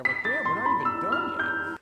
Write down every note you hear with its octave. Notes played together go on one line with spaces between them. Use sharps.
B6
A6
C6
C6
B5
E6
F6
G6